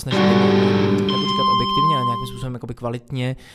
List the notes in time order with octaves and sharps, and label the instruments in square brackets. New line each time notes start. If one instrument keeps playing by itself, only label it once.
[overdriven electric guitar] G#2 D3 [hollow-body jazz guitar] G3 F#4
[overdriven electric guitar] C6